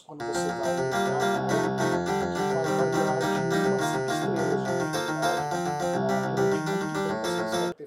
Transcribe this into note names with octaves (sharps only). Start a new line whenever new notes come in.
A#2
F3 C4
A#2
F3 C4
C3
G3 A#3 F4
C3
G3 A#3 F4
C2
C3 F3 A3 D#4
C2
C3 F3 A3 D#4
F2
D3 G3 D4
F2
D3 G3 D4
C3
D#3 G3 C4
C3
D#3 G3 C4
C3
G3 A#3 D#4
C3
G3 A#3 D#4
C3
D#3 A#3 F4
C3
D#3 A#3 F4
C2
C3 F3
C2
C3 F3
D#3
A#3 F4 A4 C5
D#3
A#3 F4 A4 C5
D3
F3 C4
D3
F3 C4
C2
C3 G3
C2
C3 G3
D#3
G3 D4
D#3
G3 D4
A2
F3 A#3 F4 A4
A2
F3 A#3 F4 A4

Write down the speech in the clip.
quando você vai entrar nela, que vai variar de uma a cinco estrelas de dificuldade. Uh, durante muito tempo, assim, você vai ter